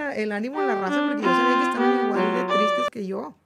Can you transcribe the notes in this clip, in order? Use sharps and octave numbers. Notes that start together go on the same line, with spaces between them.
G4
D4
C4 F4
B3 G4
F#3 F4
D5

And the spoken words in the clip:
el ánimo a la raza porque yo sabía que estaban igual de tristes que yo.